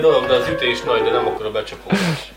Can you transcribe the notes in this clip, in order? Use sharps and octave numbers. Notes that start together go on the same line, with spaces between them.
C#5
C5
A#4
A4
G4
F#4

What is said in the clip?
dolog, de az ütés nagy, de nem akkor a becsapódás.